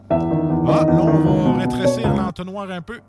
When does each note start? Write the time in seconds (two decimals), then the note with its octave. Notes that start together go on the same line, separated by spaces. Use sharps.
0.10 E2 E5
0.31 D#3
0.50 E2
0.68 D#3 D#5
0.88 E2
1.07 D#3
1.26 C#2
1.45 B2
1.64 B2
1.84 B2 C#5
2.04 C#2